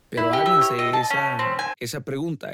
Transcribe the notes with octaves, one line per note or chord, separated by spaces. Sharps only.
E4
G4
E5
C#5
D#5
A5
C#4
C4
G#5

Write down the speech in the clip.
Pero háganse esa, esa pregunta.